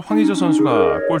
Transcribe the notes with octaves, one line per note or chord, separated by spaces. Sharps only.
D#4
C#4
C#4
D#4
G#4
A#4
D#5
C#5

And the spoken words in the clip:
황의조 선수가 골